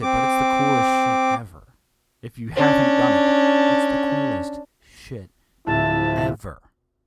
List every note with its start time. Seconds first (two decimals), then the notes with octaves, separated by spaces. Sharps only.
0.03 C4 D6
2.56 C#4 D4
5.67 D1 F3 C4 E4 E5 A5